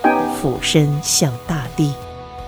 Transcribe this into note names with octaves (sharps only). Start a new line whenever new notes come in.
B3 C#4 D#4 G4 G5 G#5